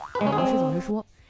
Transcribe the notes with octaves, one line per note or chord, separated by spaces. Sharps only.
B4
G#3
C#4
G#4
C4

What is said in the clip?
啊，老师总是说